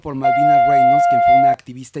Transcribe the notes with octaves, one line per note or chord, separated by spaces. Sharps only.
F5